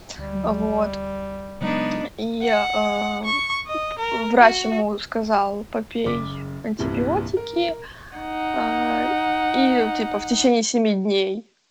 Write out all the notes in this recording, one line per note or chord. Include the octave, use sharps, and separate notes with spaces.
D2 G3
C#3 F#3 G#3 B3 D4 D#4
F#5
C#6
D#5
A#4
F#4
F#1 C#3 D6 B6
C2 G2 A#2 E3
A#4
D#4 F#5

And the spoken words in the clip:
mm Вот. И э, врач ему сказал, попей антибиотики, э, и типа в течение семи дней.